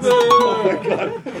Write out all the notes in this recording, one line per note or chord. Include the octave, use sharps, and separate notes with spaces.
B5
A#5
C#6
B5